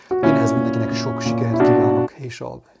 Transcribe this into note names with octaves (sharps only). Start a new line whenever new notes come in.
F#4
A#2 C#4 E4
A#2
A#2
A#2
E4
B2 D4 F#4